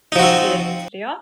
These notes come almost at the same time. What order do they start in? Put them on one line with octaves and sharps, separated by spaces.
D#4 F3 F#4 C4